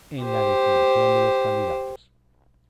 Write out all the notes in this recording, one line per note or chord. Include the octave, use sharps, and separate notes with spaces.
G4 C5